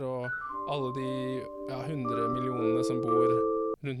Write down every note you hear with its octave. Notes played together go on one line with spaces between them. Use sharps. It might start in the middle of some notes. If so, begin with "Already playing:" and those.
F#6
E6
D6
D4 G4 D5 C6
C6
D4 G4 D5
D4 G4 D5
D4 G4 D5 D6
E6
D6
E4 A4 C5
E4 A4 C5 D6